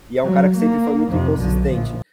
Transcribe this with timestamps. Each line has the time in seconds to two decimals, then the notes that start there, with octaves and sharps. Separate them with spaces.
0.24 F#3
0.57 A#3
1.08 F2 C3
1.38 B1 D3
1.69 A#1 F3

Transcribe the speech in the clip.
e é um cara que sempre foi muito inconsistente.